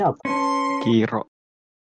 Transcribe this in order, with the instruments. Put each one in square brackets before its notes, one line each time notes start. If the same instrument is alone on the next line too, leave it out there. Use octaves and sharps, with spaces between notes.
[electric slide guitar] C#4 [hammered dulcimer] B4 A5 [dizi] C6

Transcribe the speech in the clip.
apa? Kiro.